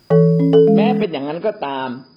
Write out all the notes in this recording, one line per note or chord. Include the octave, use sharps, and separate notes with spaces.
E3 A4
C#4
A4
G#3